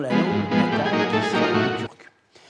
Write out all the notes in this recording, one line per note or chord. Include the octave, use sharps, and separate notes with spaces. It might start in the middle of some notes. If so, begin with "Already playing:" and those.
F3 G#3 B3
G#2
F3 G#3 B3
A2 G4
G#4
F#3 A#3 D#4
G#4
A2 A4
G#4
F#3 A#3 D#4 G4
F4
A2 F#4